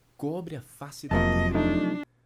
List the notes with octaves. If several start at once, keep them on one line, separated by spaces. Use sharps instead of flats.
F1 F#2 C3 F3 A#3 D#5 A5
A3 D4 D#4